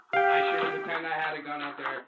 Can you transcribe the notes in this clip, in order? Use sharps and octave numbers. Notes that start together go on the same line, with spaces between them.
G4 F5 G5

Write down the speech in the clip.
I should have pretended I had a gun out there.